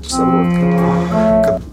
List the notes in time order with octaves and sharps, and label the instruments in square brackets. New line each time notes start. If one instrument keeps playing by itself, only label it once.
[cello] F3 [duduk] C4
[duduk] C#3
[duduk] A3 [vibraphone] C#5 E5